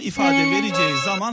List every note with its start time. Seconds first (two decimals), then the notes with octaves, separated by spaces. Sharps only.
0.20 C#4 C#7
0.71 C#5 E6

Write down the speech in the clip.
ifade vereceği zaman